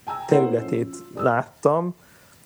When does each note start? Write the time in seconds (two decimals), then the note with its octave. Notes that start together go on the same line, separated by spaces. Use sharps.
0.07 G5 G#5 A#5 E6
0.31 D#4 E4 A4 C5 C#5 F#5
0.59 F3 C#4
0.92 F4
1.15 D5 D#6 E6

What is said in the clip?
területét láttam,